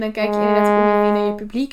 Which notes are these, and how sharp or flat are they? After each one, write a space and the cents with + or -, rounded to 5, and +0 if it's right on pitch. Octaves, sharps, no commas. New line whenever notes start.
G#3 -5